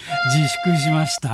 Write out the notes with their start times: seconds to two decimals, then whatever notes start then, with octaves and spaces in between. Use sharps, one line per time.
0.10 F5
0.39 F5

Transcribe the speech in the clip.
自粛しました。